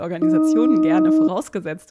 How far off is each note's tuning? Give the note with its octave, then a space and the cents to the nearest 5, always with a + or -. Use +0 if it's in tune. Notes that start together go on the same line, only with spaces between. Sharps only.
D#4 +10